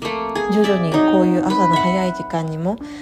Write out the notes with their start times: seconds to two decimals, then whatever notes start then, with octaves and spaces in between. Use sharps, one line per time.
0.02 A3 A#3
0.35 G#4
0.64 D5 E5
0.92 F#3 D#4
1.50 B4
1.73 E5 F#5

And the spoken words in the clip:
徐々にこういう朝の早い時間にも